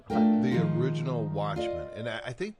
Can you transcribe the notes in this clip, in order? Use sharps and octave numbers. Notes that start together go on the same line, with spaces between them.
A3 D4 F4 A#4 G5
D#3 F3 G#3 D#4 F4
F4 D5 D#5